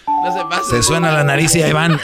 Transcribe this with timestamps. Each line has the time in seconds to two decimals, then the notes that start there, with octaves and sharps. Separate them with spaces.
0.07 D4 A5
0.13 G5
0.17 F#5
0.23 A4 C#5 G5
0.39 E4 D6
0.55 A4 C#5 D6
0.71 D4 C#6
0.87 F#4 B4 D5 B5
1.02 E4 G5
1.19 B4 D5
1.34 E4
1.50 B4 D5
1.66 G4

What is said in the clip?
No se pasa. Se suena la nariz y ahí van.